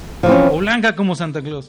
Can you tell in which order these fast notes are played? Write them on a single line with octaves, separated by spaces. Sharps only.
F3 E3 C4 C#4